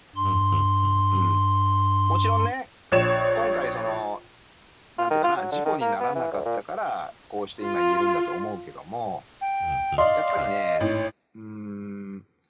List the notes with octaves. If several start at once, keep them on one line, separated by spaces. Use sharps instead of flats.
G2 C6
A#1 C#5 E7
F4
D#3
F4
F#3
D3
D#3
A#3
B3
E3
D2
A#2
F4
G5
D5 D#5 F5 C6
G#1 A2 C#5